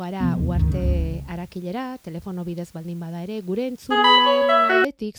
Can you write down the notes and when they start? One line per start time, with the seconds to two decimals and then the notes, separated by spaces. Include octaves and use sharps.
0.20 C3 F3 G#3 B3
0.39 D#2
0.55 C#2 G2 D#3 D4
0.67 C#3
0.82 D1 G1 C#2
3.91 G#4
4.04 B5
4.26 C#5
4.49 E5
4.69 F#4